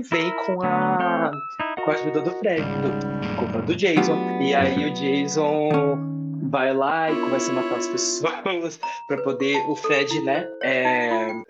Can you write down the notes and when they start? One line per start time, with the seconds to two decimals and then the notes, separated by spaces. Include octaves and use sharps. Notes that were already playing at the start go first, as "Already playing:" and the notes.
0.12 E4 A#4 E6
0.63 D3 A3 B3
0.99 A3 C4 C#5 G5
1.33 E6
1.60 D#4 E4
1.77 F#4 A#4 D#5 F#5
2.57 G#1 C#2 G3 F#5 D#7
3.22 F#2 A#2 A3 C#4
3.97 F#3 A3 B3 D4 F4 G4
5.71 D#3 C#4
7.07 B3 D4 E4 F4 A#4 C#5
8.83 A#5
9.18 B4
9.40 C#6
9.54 A5
9.84 A4
10.11 E4
10.35 C5
10.61 C#5
10.85 D#4
11.11 F4
11.29 G5